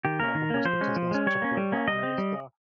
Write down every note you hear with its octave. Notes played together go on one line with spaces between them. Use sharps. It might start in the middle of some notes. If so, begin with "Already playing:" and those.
D#3 G4
A#3 C#4 A#4
D#3
A#3 C#4
F3 C5
G#3 C#4
F3
G#3 C#4
G3 C#5
A#3 C#4
G3
A#3 C#4
G3 D#5
C4
G3